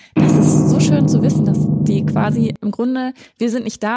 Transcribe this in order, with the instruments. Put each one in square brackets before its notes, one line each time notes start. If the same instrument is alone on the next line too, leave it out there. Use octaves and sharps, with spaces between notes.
[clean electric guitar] D2 G2 B2 D#3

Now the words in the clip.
das ist so schön zu wissen, dass die quasi im Grunde, wir sind nicht da,